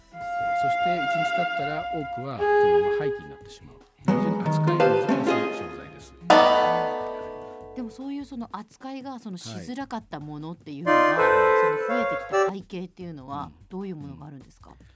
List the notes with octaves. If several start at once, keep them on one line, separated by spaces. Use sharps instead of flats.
F5
G#4
F#3 G#3 B3
D#3
F4
G4 B4 C5 D#5 F5 A5
A3 C4 C#4
F4 G#4 D#5
A3 B3 D#4 D5
D#4 F4 D5 C6
A4 B4 C5
C#5 F5
G4 D5 E6